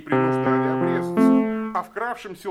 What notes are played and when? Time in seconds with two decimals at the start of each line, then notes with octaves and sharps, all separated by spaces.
0.12 C3
0.46 C3
0.81 F3
1.17 A3 C4